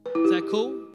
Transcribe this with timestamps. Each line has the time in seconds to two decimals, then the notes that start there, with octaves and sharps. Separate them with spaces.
0.06 B4
0.15 E4
0.25 G4